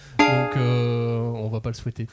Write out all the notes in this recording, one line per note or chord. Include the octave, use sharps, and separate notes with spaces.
D4 G#4 F5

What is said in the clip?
Donc, euh, on va pas le souhaiter.